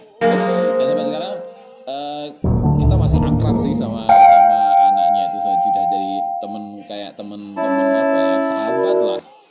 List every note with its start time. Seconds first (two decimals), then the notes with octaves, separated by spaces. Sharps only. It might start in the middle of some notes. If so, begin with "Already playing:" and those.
0.21 F#3 G#3 A#3
0.46 C5
2.44 D1 D#2 A#2 F#3
2.63 D3 A3
2.82 C#2 A2 D#3
3.11 D#1 D#3 A#3 D4
3.30 A2
3.47 F3 G#3 A#3
4.09 F5 G5
7.56 C#4 E4 C#5 A5
8.68 F#4 A#4 D5